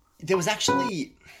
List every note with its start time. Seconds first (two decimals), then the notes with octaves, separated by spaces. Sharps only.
0.34 C6
0.68 C#3 F#3 B4